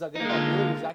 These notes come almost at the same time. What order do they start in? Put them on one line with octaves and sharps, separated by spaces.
D#4 A#3 G#3 F4 D3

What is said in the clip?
agregadores, já